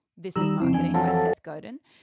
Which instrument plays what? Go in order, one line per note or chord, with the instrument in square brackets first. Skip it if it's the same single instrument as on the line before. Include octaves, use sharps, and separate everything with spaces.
[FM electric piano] D#3 A#5 E6 [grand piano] G3
[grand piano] F2 [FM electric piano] C#3 C4 E4
[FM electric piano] E3 D4 G#5
[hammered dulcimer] F3 F#3 A4
A4